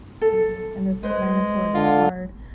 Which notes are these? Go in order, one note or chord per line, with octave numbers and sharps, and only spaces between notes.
A4
G#3 B4 C5
D3 F4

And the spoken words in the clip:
excuse me, in this Nine of Swords card,